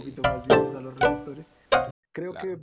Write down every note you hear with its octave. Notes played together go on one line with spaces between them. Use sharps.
D5 E5 F5 B5
A1 D3 G4 C5 E5 A5
D4 B4 F#5
C5 C#5 D#5 F5 F#5 G#5